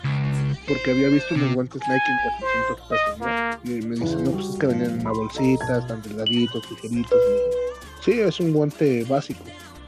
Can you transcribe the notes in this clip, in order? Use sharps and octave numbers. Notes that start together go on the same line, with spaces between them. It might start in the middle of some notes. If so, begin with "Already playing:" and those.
C#2
C5
C3
G#5
C5
D#5
A#3
E2 C#3 E3
G3 F#4
G#1 F3
B5 C6
A4 D#5 A#5
B2 A5 G#6
F#7
B4